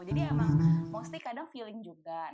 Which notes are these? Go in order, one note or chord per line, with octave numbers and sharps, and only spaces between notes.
D3
D3
E3
D3
E3